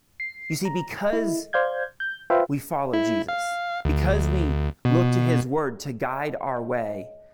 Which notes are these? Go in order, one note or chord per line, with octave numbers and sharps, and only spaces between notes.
C7
A#5
E4
C5 D5 F5 G6 G#6
G6
F4 B4 C5 E5 F5 G5
E4
F5
D2
B2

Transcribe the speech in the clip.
You see, because we follow Jesus, because we look to his word to guide our way,